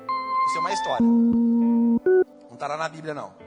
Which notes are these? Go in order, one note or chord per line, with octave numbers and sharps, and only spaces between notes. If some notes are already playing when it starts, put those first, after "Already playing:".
C6
A5
A#3
A#3
F#4